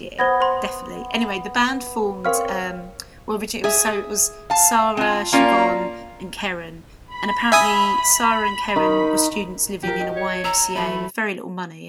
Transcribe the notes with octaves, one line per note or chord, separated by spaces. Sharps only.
B3 C5 G#6 A#6
C5 C6
C4 A#4 C#5 F5 F6
G#4 E5
F5 A5
C4 F4
A#3 C#4 F4 D5
B5
E5 G#5 D#6
D#3 D#4 A#4
F3 G4 A#4
F#4 D#5 G5
C#5
A#5 E6
F#3 A3 B5